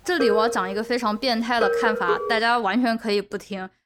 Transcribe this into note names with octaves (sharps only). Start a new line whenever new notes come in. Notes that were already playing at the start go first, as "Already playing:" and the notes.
A#4 C#5
A#4 C#5
B4
G#4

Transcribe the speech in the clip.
这里我要讲一个非常变态的看法，大家完全可以不听。